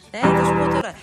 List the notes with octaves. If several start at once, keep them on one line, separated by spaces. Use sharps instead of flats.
E1 E2 E3 G3